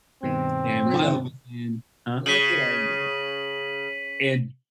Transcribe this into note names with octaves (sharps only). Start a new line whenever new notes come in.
G2 B2 D#3 C4
C#3 B6 D#7 F#7